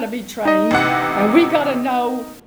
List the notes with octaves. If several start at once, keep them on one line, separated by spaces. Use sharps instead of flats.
D#4 D#5
A1 C3 F#5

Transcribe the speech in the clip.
to be trained, and we got to know